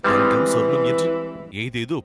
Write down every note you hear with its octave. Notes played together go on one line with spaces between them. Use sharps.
E3 G3 G#3 C4